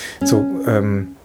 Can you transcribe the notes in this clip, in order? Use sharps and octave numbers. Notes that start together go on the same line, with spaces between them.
C#4